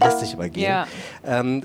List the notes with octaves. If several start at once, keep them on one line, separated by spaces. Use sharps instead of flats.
A#3 E4 F#5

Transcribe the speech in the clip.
lässt sich aber gehen. Ja. Ähm,